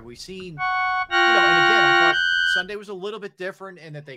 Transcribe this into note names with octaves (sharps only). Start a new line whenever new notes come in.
F#5 C#6
F4 G5 C#6 F6 F#6 A#6
F#6 G6